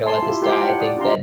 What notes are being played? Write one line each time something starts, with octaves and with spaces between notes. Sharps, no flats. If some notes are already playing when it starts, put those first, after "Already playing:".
G#5 A5 C6
E4 F4 G4 E5 C6
F4 G4 A#4 E5 C6
E4 C#5 F#5 G5 A5
D5 D#6
D4 F4 G4 A#5 C6